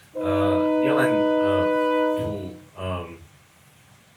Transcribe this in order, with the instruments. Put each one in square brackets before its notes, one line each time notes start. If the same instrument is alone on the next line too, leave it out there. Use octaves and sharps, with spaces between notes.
[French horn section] D#4 B4